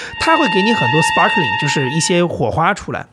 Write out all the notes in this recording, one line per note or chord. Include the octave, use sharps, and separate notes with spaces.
A5 A#5